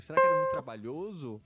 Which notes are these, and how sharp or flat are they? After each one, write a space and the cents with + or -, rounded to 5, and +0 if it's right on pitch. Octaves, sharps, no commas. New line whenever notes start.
C5 +15